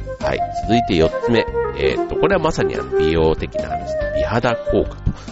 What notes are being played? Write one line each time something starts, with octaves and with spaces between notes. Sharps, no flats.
C5
D#5
F5
F5
F5
D#5
C5
A#4
A#4
A#4
G#4
G4
F4
G4
G4
G#4
G4
D#5
F5
D#5
D5
D#5
D5
D5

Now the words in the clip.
はい。続いて4つ目。えっ、と、これはまさにあの美容的な話で、美肌効果と。